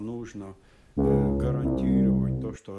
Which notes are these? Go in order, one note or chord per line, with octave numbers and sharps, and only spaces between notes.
C#2
C2